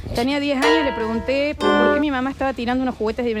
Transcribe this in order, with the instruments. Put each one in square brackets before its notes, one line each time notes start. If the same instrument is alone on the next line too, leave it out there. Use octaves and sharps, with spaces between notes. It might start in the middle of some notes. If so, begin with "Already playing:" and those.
[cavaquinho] E4 A#4 B5
[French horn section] G#3 F#4 [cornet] D4 [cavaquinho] C5